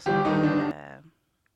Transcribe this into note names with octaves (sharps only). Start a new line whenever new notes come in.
G1 G4
G2 D#3 D#4
G1 D4